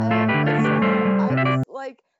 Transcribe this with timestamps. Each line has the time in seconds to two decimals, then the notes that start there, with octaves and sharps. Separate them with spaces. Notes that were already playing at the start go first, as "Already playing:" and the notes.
Already playing: A2
0.11 A3 F4 A4
0.28 G4 B4
0.34 D3
0.46 F4 A4
0.58 A3
0.64 G4 B4
0.82 G3 A4 C5
1.05 G3
1.30 C3
1.37 E5
1.45 D5